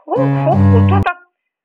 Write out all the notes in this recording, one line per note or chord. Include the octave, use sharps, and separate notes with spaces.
C#3
G2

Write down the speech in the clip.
Huh, huh, kun tuota...